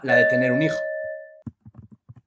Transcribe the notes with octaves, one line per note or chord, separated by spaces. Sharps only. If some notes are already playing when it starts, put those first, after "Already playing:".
C#5 D#5 A6